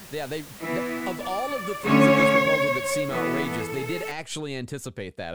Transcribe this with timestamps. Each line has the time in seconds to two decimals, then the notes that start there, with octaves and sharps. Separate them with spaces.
0.59 E3 B3 E4
1.22 D5
1.84 D3 A3 C#4 C#5
3.09 E3 B3 A4